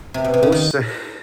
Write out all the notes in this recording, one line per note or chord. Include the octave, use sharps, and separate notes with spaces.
C3
B2
C3
C#3
D#3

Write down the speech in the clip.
puse